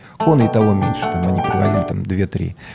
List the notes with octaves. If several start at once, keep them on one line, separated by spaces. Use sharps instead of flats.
A3 A5
B2 G5
G4 G5
D4 G5
A3 F#5
B2
G5
G4
F#5
D4 E5
D5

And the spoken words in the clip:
коны и того меньше. Там они привозили там 2-3.